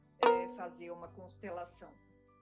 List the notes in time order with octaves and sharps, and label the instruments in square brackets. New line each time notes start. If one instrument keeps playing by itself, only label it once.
[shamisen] B3 A#4